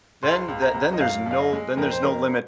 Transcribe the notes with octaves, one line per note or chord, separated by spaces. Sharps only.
C#2 C6
C#2
A#5
C#2
D#5
F#2 F5
F#2 F5
D#5
G#3
F2 A#4
C5
F2 A#4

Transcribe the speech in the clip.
then that then there's no then there's no limit